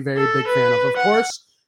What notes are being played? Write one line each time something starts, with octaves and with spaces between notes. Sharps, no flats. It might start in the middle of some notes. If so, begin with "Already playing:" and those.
A4
B4
F#5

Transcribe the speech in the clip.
very big fan of. Of course,